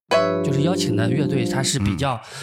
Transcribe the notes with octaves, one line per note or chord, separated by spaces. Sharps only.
G2 F3 B4 C#5 E5